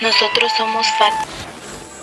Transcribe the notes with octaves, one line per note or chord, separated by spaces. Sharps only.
B5
A5